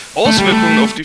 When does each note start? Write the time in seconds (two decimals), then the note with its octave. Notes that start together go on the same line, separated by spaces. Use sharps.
0.26 A3
0.38 G3
0.52 A3